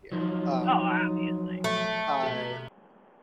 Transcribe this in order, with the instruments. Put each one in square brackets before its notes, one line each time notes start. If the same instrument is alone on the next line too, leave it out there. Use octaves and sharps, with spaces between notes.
[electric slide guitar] F3 F#3 [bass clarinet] D#4
[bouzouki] A3
[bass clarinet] B2 [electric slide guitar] G4 E5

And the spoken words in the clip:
here. Um, oh, obviously. uh,